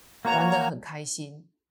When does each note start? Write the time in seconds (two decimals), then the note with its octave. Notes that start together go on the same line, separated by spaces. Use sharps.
0.25 A#3 F#4 C#5 A#5
0.50 A#5